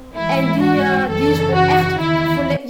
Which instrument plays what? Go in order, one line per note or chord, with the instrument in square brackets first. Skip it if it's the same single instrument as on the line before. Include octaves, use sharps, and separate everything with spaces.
[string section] G#2 E3 E4
F#4
F#2 C#3 E3 A4
F#4
E2 D#3 E4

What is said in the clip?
En die, eh, die is echt volledig.